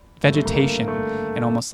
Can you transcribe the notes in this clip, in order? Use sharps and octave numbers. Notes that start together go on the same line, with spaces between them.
G#1 G2 D3 A3
A3
A#3
A#3
A3